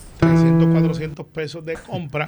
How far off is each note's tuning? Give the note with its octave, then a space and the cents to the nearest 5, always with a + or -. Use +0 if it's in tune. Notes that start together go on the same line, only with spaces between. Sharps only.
E3 +5